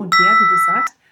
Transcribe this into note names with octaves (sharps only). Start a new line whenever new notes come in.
E6 B6